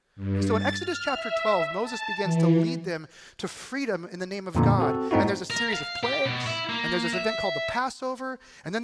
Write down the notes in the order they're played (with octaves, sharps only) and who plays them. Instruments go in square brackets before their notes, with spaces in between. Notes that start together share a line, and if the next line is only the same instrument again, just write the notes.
[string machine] G2
A6
F6
E5
A5
E3
[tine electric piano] F2 A#2 D3 B3
C4 F#4 A4
G#2 A3 C4 D#4 E4 F#4
[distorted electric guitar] A#4
F5
G4
B2
E4
A#3
E5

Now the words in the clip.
And so in Exodus chapter 12, Moses begins to lead them to freedom in the name of God. And there's a series of plagues, and there's this event called the Passover, and then